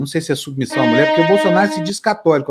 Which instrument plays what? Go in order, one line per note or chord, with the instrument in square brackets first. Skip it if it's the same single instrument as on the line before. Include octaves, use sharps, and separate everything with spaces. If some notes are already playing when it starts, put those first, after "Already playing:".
[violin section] D#4